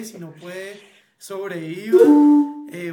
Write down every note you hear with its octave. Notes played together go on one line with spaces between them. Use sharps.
F#4
A#4
D4